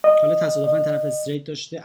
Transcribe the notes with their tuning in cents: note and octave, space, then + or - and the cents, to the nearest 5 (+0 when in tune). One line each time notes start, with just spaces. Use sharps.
D#5 -15
D#5 -30